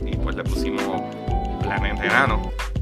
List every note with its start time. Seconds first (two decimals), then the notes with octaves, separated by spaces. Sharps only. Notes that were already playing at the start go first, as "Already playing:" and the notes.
Already playing: C2 C3 G3 B3 E4
0.19 C2
0.55 C3 G3 B3 E4
0.93 A1 F#5
1.30 A2 F#3 G5
1.67 A1 A5
2.04 F#3
2.09 A2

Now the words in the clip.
pues le pusimos planeta enano,